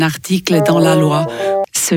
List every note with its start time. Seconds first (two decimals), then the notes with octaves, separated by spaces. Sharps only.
0.52 G#3
0.67 D3
0.81 F#3
1.12 E4
1.25 A#2
1.39 G3